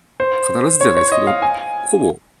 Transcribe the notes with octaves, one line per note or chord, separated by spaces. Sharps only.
C5
C#5
C#5
D#5
F5
G#5